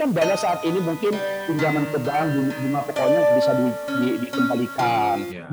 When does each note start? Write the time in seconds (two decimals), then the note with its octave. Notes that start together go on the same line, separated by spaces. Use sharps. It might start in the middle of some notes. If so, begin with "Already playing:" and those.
0.21 A2 D#5
0.67 B3
1.12 G3
1.59 D#3
2.04 G3
2.50 D#3
2.96 A3 D5
3.42 C#4
3.88 C#4
4.33 C#4
4.79 F3